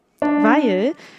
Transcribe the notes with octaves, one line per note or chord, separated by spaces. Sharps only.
D4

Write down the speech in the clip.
weil